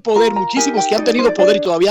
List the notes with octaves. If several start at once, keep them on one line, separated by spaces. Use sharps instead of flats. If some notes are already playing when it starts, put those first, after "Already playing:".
F4 A#4 A#5
A#5
D#4 G4 A#4 G#5
G5
D#4 G#4 D5
D5
C5
D5
D4 G#4 D5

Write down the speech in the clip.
poder, muchísimos que han tenido poder y todavía